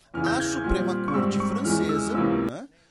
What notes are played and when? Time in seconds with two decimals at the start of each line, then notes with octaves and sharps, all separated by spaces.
0.14 E2 C#3 E3 F6
0.26 G6
0.40 G#6
0.52 F6
0.64 A#2 G3 C4 F6
1.08 C#6
1.14 G#2 G3 C4 E6
1.40 C#6
1.64 E2 E3 G#3 C#4 F6
1.89 E6
2.14 C#2 C3 E3 A#3 C#4 E6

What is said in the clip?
a Suprema Corte Francesa, né?